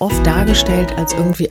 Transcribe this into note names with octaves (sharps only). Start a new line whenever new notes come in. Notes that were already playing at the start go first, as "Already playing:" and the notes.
B2 E3 B3
B4
E3 A3 C#4 C#5
A#4 B4
D#4
E3 C5 C#5